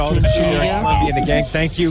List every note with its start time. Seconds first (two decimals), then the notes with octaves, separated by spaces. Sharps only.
0.24 D#5
0.60 E5
0.71 G#5
0.83 A5
0.94 G#5
1.12 F#5
1.30 E5